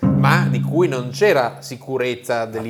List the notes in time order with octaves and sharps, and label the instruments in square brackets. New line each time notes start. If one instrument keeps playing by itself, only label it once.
[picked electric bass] C#3 G3 C4